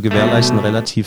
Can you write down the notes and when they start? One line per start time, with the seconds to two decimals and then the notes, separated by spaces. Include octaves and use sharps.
0.11 A3
0.14 G3
0.16 B2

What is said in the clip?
gewährleisten, relativ